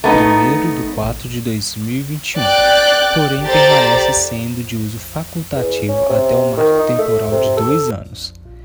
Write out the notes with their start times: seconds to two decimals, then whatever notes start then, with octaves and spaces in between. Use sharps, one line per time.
0.04 A3 B3 D#4
2.38 D5 G5 D6 F#6
3.44 G4 A4 C5 D5 A#5 A6
5.55 E2
5.89 C#4
6.09 C3
6.57 D#3
6.79 D#4
6.99 A3
7.31 C3
7.57 A4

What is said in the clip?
1 de 4 de 2021, porém permanece sendo de uso facultativo até o marco temporal de dois anos,